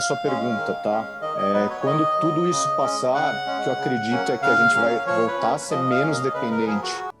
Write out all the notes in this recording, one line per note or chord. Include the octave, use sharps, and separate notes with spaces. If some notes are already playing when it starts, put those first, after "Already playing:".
Already playing: F5
G#3 C#4
D#3
G#3 C#4
D#3 D#5
D#5
F#3 B3 B4
C#5
C#5
D#3 D#5
F#3 B3
C#3
G#3 C#4
C#3 F#5
G#3 C#4
C#3
F#3 A#3 C#4
C#3 F5
F#3 A#3 C#4 F5
F3 C#5
B4
A#3 C#4
F3 D#5
F5
A#3 C#4
D#5
C#3 B4
A#4
F3 B3 G#4
F#4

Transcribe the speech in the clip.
sua pergunta, tá? É, quando tudo isso passar, o que eu acredito é que a gente vai voltar a ser menos dependente